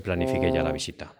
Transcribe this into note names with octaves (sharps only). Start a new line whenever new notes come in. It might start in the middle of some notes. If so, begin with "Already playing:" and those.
C3